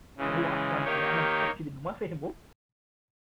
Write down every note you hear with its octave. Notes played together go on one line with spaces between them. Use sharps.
C#3 E3 G#3
D#3 A#3 D#4 G4 C#5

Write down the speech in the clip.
اللي هو أصلا يعني أنا متأكد إنه ما فهمه.